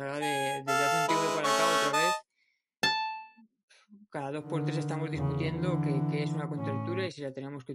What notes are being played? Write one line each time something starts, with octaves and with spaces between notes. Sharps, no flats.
G#5
A4 F5
G#3 E4 B4
A3 C#4 C#6
D#5 A5
A5
D3 D#3
E2 C#3
D3 E3
A2 C#4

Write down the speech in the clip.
Ahora, de, desde hace un tiempo para acá, otra vez, cada dos por tres estamos discutiendo qué es una contractura y si la tenemos que